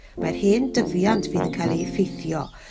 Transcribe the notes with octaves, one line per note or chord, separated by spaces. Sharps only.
F2 A3 C4 F4
A3 C4 F4
E2 D#3 F#3 A3 D4 F4
F2 D#3 F#3 A3 D4 F4
F#2 C3 F3 A#3 C#4 F4
F#2 C3 F3 A#3 C#4 F4